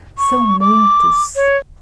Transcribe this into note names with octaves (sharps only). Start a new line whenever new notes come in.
C#6
D6
C#5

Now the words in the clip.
são muitos.